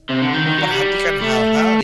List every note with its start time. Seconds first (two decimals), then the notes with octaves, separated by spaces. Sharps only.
0.09 C3
0.22 D3
0.33 D#3
0.46 D#3
0.58 F#3
0.71 G3
1.21 A3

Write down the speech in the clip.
memperhatikan hal-hal